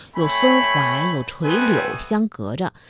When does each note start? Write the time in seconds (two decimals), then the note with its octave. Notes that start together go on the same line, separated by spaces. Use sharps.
0.16 A3 C4 C#5 G#5 B5
1.44 G3 A3 B3 C4 B4 G#5